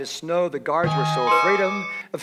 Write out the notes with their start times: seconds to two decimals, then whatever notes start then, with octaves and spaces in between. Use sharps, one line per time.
0.84 D#3 D#5 G#5
1.27 B4 C6 D6 C#7 D#7 E7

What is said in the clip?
as snow. The guards were so afraid of